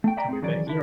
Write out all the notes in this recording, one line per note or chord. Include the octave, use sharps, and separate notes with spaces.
A3 G5
D5 E5 G5 A#5
C4 G#4
D#3 E3 F#3 C#4 G#4 D5
D3 E4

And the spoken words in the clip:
coming back here.